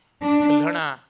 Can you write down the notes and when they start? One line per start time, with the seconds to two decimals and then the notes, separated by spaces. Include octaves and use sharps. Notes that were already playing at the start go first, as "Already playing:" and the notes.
0.22 D4